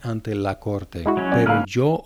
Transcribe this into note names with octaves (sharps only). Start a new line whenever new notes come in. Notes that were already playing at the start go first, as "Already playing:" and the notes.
G#3 E4 F#4
F#3 C#4
C4 D5
C#3 A#3 B4 F5 E6 F6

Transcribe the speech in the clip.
ante la corte. Pero yo